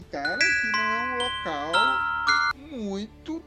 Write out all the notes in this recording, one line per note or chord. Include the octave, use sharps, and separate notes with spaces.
F#6
G#6 B6 D7 E7
C6 B6
G7
A#5 E6 F6 G7
D6 F6 F#6 C7